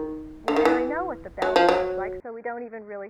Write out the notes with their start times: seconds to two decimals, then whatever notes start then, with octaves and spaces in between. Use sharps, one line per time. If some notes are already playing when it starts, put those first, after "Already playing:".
Already playing: D#3
0.48 D3
0.56 D#3
0.65 E3
1.42 F#3
1.56 F3
1.69 F#3